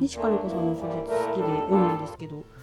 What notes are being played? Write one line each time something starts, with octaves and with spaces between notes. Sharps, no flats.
A#2 A3 D4
G2 F3 A#3 E4
F2 E3 G3 A#3
A#2 A3 E4 A#4
A2 G3 D4 A4
A#2 G3 D4 F4 A4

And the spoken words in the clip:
西加奈子さんの小説好きで読むんですけど